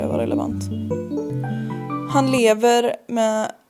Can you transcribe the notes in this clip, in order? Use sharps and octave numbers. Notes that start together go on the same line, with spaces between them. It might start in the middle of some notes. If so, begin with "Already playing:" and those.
Already playing: G2 A3 D4
F3
D4
G2
A3
F3 B4
D4
A4
C3
G5
A3
F3 B5
D4 D6
C3 C6